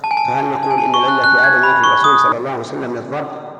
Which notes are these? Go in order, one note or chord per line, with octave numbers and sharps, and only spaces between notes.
A5
G#5
A5
A5
G#5
A5
C#6
F#6
F#6
F#6
G#6
B5
C#6
D#6